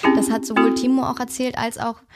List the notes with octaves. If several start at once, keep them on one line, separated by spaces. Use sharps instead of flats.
C4 C#4 E4 G4 G#4
C4 E4 F#4 A4